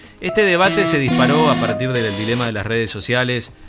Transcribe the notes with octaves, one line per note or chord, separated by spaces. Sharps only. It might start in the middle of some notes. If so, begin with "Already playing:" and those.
E5
E3
E3 B3 F4 F#4
D#5
F2 B4